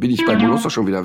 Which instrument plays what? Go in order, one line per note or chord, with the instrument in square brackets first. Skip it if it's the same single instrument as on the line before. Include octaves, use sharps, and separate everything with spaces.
[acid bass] E4
A3
A#3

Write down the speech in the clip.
bin ich bei Molosser schon wieder